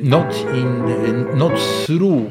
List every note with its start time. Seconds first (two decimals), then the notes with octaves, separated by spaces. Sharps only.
0.11 A2 E3 G3 G4
0.29 G#4
0.46 A#4
0.63 C5
0.80 A2 E3 G3
1.03 A#4
1.27 C5
1.49 A2 E3 G3 C#5